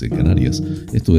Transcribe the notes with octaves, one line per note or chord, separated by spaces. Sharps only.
F#2 D3 D#3 F3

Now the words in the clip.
en Canarias, esto